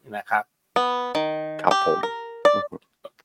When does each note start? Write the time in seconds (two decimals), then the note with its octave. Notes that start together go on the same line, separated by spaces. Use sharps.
0.76 B3
1.15 D#3
1.71 G4
2.03 A#4
2.45 D5